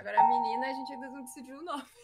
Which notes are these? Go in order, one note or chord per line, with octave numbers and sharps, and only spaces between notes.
G5 A5 A#5